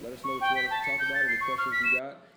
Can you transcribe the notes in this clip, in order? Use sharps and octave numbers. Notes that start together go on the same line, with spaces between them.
C#6
G5
B6
A5
C#7
G6
A6
C7
C#6
F6
B6
E7